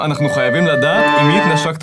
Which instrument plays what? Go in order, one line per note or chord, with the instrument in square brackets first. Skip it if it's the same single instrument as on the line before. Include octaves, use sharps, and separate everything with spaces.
[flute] D5
[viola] D3 A5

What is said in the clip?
אנחנו חייבים לדעת עם מי התנשקת